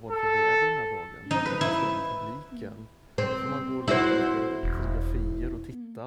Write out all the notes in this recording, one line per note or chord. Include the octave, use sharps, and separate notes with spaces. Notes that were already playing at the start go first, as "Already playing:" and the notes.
A4
D#4
B4
E4
C4
E4 F#4 C5
E1